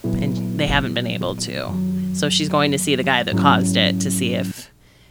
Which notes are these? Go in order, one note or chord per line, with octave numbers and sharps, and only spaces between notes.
A#2 F#3 B3 E4
F#2 D#3 F#3
G#2 F#3 C#4 E4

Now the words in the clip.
and they haven't been able to. So she's going to see the guy that caused it to see if